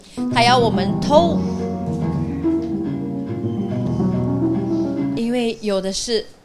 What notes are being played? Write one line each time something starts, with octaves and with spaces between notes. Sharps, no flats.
B3
B2
G3
E2
G3
E2
F#2
F#2
F#3
A#3
A#3
A#3
E2
E2
E2
C#4
E4
A#3
G3
C#3
A#3
C#4
A#2
A#2
G3
B2
E2
F#3
B2
C#4
E4
G3
E4
C#4
C#3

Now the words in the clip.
他要我们偷，因为有的是